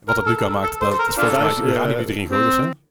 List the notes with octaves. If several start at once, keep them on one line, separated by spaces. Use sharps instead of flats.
A#4
A4
A4
C5
A#4
D4 F4 A4
C4